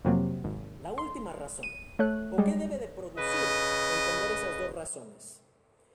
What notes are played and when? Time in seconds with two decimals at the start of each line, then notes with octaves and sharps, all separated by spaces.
0.05 F2 C3 F#3 A#3
0.44 G#1
0.98 C6
1.63 D#7
1.99 A3 C#5 F#6
2.38 G3 G#3
3.17 C#3 B4 D#5